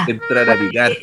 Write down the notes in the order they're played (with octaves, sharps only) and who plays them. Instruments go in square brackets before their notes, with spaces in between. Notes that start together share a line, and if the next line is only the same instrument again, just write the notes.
[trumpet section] A#4